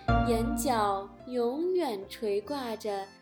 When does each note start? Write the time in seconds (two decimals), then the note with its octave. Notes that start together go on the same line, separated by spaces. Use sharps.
0.08 A1 A#2 A#3 F5